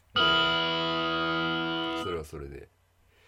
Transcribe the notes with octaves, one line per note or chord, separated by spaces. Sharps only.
B3 E4 D#6 F6 F#7